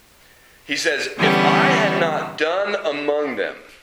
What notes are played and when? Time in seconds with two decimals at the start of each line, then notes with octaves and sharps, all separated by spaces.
1.18 D3 E3 G3 B3 C#4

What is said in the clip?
He says, If I had not done among them